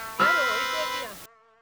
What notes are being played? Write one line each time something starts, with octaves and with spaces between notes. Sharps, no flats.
C4 B4 E6 F6 B6